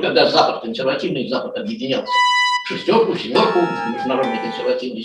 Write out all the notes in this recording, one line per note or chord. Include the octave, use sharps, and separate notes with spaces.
B5
A#4 G#5 A5 E6
G4 A4 B4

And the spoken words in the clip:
когда Запад, консервативный Запад объединялся шестерку, семерку, Международный консервативный